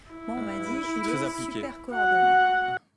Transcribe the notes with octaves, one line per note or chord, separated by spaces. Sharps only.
E4
F#4 F#5